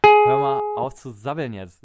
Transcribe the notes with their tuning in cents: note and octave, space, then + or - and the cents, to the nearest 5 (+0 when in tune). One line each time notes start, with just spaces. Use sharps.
G#4 +15